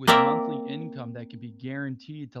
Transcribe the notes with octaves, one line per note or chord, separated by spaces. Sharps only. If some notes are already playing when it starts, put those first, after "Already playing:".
A#3 C4 A#4 D5 E5